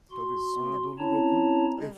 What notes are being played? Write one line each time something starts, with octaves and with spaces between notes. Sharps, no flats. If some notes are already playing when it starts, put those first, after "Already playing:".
F#4 C6
C4 C#4 E4 C#5 A5 A#5